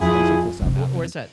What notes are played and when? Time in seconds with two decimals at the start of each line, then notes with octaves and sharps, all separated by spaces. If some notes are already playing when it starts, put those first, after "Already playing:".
Already playing: F2 E4 G#4
0.62 C3